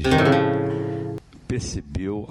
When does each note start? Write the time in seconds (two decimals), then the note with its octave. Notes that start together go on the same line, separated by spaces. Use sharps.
0.04 C3
0.11 D#3
0.18 A2
0.25 C#3
0.32 F3